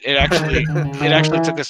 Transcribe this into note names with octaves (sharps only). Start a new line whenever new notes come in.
D3
D#3
D#3
D3
C#3
D3
D#3
E3